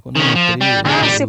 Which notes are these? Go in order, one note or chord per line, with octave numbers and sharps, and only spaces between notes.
D#3 C#4
F3
G3
D2 G#3
G3